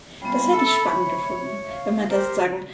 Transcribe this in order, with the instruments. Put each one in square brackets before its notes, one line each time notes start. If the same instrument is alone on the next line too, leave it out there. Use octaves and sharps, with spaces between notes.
[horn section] C3 C#4 F4 [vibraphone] G3 B3 [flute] B5
[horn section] A4 [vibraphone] E5
[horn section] C#5
[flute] F5
[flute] G4 [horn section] A#4 C5